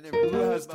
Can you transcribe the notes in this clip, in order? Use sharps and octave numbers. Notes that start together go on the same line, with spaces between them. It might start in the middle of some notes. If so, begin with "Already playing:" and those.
A#4
F4
A#3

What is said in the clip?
never So who has about-